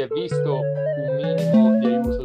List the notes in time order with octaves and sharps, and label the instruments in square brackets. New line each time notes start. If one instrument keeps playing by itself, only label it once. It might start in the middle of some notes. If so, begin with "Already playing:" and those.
[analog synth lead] A4
A#4
[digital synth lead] D3 [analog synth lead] B4
[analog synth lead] D5
C#5
C#5
D#5
D5
C5
[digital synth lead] E3 [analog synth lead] C#5
[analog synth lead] D5
[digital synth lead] A3 [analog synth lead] C5
[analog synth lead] C5
C#5
[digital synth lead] A#3 [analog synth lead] B4